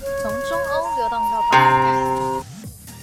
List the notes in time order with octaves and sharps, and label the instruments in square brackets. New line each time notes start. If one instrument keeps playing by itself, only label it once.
[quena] C#5
A#5
[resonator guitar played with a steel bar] C3 C4